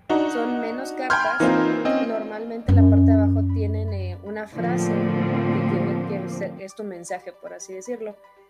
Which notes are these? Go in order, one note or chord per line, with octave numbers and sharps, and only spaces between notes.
D4 D#4 F#4
G5 B5 C6 F6 G6 G#6
E3 A#3 C4 D#4 F4
C4 C#4 D#5
F#2 C#4
A2 D3 F3 A#3 C4